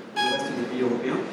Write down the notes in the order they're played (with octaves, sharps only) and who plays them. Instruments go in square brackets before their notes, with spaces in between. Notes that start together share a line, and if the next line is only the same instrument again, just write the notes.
[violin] G#5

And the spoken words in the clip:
le reste des pays européens.